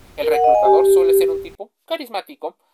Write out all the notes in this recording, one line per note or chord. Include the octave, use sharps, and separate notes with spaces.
A#4
F#5
D#5
G#5
G4